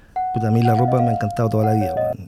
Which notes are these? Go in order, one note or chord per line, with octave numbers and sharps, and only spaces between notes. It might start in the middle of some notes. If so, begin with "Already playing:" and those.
F#5
F#5
F5
D#5
F5
F#5
C#5
D#5